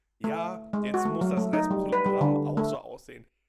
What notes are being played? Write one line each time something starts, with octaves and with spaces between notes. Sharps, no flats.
A3
G#3
F#4
A3
F#3
A3
D#4
G3
B4
G3
D3
A3